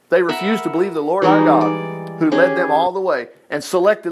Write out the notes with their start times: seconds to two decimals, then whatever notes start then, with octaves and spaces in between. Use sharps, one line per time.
0.29 A#4 E5 F#5 B5
1.22 E3 G3 G#3 D#4
1.61 D5
2.32 C#4 G4 G#4